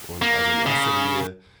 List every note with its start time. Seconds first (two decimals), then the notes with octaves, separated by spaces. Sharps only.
0.22 A#3
0.66 C#3